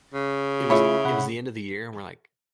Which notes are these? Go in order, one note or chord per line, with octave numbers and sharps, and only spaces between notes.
C#3
A3 E4 F4 G#4 C#5 E5
C3 F#5 B5